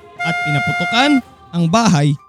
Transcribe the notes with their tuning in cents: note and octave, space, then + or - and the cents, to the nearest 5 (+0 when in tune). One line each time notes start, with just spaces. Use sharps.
F5 +20